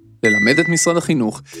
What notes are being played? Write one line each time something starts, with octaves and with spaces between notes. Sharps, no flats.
B6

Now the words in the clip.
ללמד את משרד החינוך